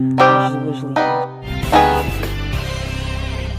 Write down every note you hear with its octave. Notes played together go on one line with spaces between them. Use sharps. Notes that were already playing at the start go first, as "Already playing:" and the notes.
Already playing: C3
D#3 G3 C4 G4 D5
G3 B3 D#4 B4
D#3 B3 D#4 G#4 B4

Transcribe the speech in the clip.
às duas línguas.